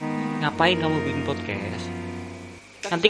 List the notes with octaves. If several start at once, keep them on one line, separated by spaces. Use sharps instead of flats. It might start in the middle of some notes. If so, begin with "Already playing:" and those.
Already playing: D#3 G#3 B3 D#4
F#2 F3 A#3 D#4 A#4
F#2 F3 B3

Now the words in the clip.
Ngapain kamu bikin podcast? Nanti